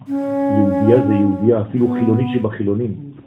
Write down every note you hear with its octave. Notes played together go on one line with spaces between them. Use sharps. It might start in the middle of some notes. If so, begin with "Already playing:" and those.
C#4
B3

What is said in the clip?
יהודייה זה יהודייה, אפילו חילונית שבחילונים.